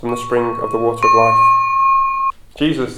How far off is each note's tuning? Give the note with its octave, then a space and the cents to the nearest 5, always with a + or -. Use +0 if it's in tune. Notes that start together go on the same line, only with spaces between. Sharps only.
C#6 +5
C#6 -45